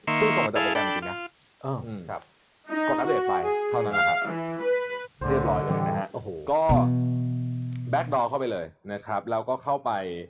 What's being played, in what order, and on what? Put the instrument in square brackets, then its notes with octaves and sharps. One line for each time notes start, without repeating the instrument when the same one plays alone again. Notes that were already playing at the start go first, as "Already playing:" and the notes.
[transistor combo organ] D#3 A#3 E5 C6 C#6
E4 G#4 A4 F5
D4 A4 G5 B5
F4
[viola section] D#4
F#4
G#4
F5
E3
B4
[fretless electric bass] C2 A2 [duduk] D3 [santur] C5 D5 G#5
[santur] C#5 D#5 E5
[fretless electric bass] A2 E3 G3 [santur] C4 G4 A4
[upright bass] B2 E3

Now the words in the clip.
ซึ่งส่งมาจากโปรแกรมจริงนะเอออืมครับกดอัปเดตไปเท่านั้นแหละครับเรียบร้อยเลยนะฮะโอ้โหก็ backdoor เข้าไปเลยนะครับ แล้วก็เข้าไป